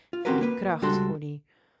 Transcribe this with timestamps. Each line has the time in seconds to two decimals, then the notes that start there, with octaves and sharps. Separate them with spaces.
0.13 F4
0.25 C4 C#4 F#4 G4 A#4 B4
0.41 A#3 B4
0.82 C#2 G3 D4 F#4 A4 C6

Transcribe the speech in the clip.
voor die kracht, voor die